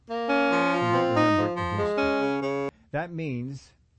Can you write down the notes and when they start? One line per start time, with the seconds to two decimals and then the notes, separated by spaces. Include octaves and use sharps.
0.07 A#3
0.29 C#4
0.50 F3
0.71 F4
0.92 C4
1.14 D#4
1.35 F3
1.55 F3
1.77 G#3
1.97 C#4
2.19 C#3
2.41 C#3